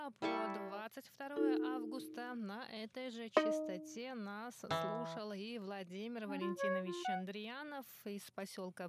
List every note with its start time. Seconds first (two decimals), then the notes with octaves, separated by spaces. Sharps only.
0.22 G3 E4 A4 C#6
1.36 D#4 F4 A4
3.37 D#4 D#5
4.71 E3
6.28 C#4
6.41 F4
6.58 C#5
6.84 F4
7.05 F#5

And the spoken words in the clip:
по 22 августа на этой же частоте нас слушал и Владимир Валентинович Андриянов из поселка